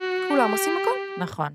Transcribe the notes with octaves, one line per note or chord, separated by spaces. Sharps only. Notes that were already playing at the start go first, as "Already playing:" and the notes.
Already playing: F#4
G4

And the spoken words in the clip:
כולם עושים הכל. נכון.